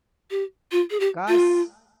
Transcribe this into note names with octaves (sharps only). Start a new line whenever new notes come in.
G4
F4
G#4
G4
F4